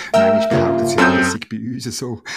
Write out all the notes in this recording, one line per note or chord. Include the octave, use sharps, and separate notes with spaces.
A3 A#4 E5 G5 E6
G2 C#3 A#3 F4
F#2 C4 A4 D#6 E6 G6